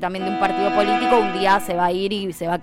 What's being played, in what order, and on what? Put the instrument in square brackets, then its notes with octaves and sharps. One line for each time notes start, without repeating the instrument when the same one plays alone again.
[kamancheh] B3 E4